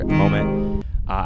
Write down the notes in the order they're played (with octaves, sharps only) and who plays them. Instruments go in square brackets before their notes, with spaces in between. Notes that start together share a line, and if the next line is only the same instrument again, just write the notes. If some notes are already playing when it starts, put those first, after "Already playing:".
Already playing: [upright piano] C3 F3 G#3 D#4
[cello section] D#3
[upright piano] G#3 D#4 G4 C5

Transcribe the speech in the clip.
at the moment. Uh,